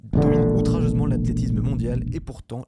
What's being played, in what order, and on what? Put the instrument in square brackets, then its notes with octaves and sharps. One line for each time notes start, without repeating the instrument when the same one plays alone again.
[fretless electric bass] E1 A#1 D3